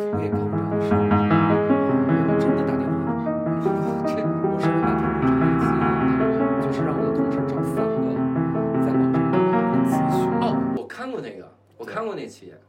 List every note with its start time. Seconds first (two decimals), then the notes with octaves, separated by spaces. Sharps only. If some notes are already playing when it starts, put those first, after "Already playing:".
Already playing: G#3
0.13 G#2
0.32 G#2
0.52 E3
0.71 G#3
0.91 G#2
1.11 G#2
1.31 E3
1.50 G#3
1.70 C#4
1.89 C3
2.09 E3
2.28 G#3
2.48 C#4
2.68 C3
2.87 E3
3.07 A#3
3.26 D#4
3.46 E3
3.65 G3
3.85 A#3
4.04 D#4
4.24 E3
4.44 G3
4.63 E3
4.82 D2
5.03 D2
5.22 C3
5.41 E3
5.61 D2
5.81 D2
6.01 C3
6.20 A3
6.40 C#4
6.59 C#3
6.79 E3
6.98 A3
7.18 C#4
7.38 C#3
7.57 E3
7.77 A3
7.96 C3
8.16 C3
8.36 E3
8.55 A3
8.74 C3
8.94 C3
9.14 E3
9.33 F#3
9.53 A#3
9.73 C3
9.92 D#3
10.12 F#3
10.31 A#3
10.51 C3